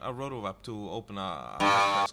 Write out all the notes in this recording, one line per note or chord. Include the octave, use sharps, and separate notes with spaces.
G2